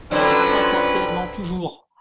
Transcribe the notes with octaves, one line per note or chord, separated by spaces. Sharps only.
D3 F3 F#3 C4 C#4 B4